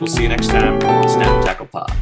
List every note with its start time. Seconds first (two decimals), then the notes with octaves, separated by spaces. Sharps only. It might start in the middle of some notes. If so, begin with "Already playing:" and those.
Already playing: E3
0.13 B2
0.38 A3
0.51 G4 G5
0.64 C#4
0.84 G5
0.88 B2 A4 A5
1.14 B2
1.27 B4 B5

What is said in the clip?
We'll see you next time on Snap Tackle Pod.